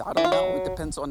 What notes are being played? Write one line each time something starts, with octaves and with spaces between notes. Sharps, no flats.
E3
F4
F#3